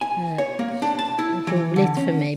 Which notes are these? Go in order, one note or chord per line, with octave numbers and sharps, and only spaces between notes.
G#5
C#5
A#3
D4
A5
E4
E3
D3
C#4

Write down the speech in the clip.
eh, roligt för mig.